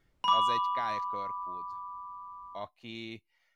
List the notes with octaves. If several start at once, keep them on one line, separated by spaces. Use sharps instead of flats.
B5 D6